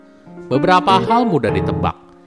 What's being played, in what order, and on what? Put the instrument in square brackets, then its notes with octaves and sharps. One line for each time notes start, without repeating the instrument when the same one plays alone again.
[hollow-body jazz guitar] D4
B1 A#2 A#3 G4 A#4
A4 A#4 F5
B1 F2 D#3 G#4 A4